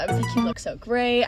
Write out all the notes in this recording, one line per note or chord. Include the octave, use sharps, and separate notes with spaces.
A#2 F3 A#3 F#5
B5
A#3 D6